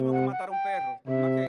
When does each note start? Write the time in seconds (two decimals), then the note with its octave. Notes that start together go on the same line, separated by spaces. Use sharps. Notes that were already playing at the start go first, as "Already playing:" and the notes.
Already playing: C3
0.12 F#5
0.32 F#5
0.50 G5
1.07 C3 E5